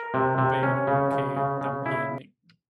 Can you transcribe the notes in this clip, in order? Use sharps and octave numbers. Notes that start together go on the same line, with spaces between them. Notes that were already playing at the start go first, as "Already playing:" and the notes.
Already playing: A#4
C3
C3
C#4
C#3
C#3
C#3
C#3
C#3 E4